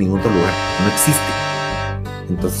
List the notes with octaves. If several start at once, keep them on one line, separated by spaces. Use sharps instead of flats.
C4 D#4 C#5 E5 G5 A#5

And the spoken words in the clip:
ningún otro lugar, no existe. Entonces